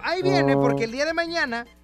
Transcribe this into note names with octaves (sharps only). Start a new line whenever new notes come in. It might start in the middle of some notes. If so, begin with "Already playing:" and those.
C#3